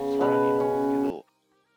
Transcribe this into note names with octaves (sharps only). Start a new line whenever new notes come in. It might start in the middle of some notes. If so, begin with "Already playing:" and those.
Already playing: C#3 B3
B2 B4
C#4